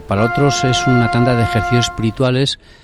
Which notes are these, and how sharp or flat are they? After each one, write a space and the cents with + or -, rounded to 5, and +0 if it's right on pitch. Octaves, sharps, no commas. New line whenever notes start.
F4 +20 F5 +0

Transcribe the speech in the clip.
Para otros es una tanda de ejercicios espirituales